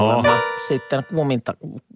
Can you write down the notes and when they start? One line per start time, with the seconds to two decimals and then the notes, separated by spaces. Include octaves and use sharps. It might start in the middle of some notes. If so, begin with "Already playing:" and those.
0.24 A#4 B4 D5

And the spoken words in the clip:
kuulemma sitten kuuminta,